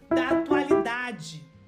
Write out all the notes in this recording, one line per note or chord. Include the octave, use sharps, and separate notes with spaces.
E4
E4
D4 F#4
E4 G4